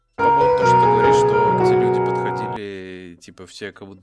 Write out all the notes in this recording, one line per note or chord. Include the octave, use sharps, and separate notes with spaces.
C#2 A#4
B4
B2 F#3 A#4
G#4
A#4
C#2 G#4
A#4
B2 F#3
F#4